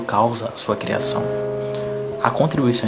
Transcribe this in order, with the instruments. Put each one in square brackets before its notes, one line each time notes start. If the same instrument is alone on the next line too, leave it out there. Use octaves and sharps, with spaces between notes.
[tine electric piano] A2 C3 [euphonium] G#3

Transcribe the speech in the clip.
causa à sua criação. A contribuição